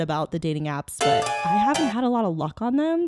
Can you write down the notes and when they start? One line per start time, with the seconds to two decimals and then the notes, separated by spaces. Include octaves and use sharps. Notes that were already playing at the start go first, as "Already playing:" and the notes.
1.01 A4 F5 F#5
1.22 D5 G#5
1.74 F#3 E5 G5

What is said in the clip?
about the dating apps, but I haven't had a lot of luck on them.